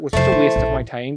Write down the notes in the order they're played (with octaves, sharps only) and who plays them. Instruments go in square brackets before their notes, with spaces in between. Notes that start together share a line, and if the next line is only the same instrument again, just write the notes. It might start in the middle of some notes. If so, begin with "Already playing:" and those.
[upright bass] F2 C3 [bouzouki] A3 C5
[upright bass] E3
A#1 E3